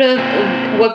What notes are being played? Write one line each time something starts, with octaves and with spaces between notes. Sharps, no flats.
A#2 C4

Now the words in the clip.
have what